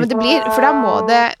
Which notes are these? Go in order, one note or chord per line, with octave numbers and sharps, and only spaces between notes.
A3